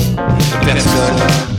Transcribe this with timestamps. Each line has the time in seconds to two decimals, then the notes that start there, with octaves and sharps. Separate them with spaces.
0.17 F3 A#3 C#4
0.52 C4 D#4
0.86 F3 C4 D#4
1.02 C#4 F4
1.19 C4 C#4 D#4 F4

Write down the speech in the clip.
à personne,